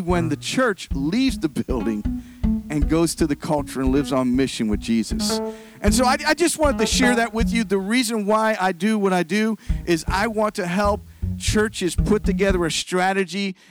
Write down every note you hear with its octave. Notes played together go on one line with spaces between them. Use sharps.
C#3
B2
E3
G#3
D#4
C#4
B3
A3
B3
D#4
C#4
C#4
B3
C#4
B3
A3
G#3
A3
A3
A3
G#3
A3
F#3
G#3
F#3
D#3
C#3
E2
F#2
A2
D#3
F#3
B3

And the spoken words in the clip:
when the church leaves the building and goes to the culture and lives on mission with Jesus. And so I, I, just wanted to share that with you. The reason why I do what I do is I want to help churches put together a strategy